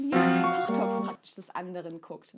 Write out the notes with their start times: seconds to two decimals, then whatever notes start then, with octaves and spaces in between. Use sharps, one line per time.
0.12 F3 F#3 C4 F#4 F5
0.44 C#6
0.69 G3 A#3